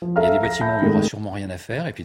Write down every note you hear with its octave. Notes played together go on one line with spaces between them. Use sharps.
F3
A4 E5 F5 A#5 F6
A#6
E5 A5 B5 G6
G#2 D#3 G#3 A3